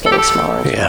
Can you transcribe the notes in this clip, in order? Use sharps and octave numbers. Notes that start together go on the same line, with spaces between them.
A4
G4
A4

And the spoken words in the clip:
getting smaller and Yeah.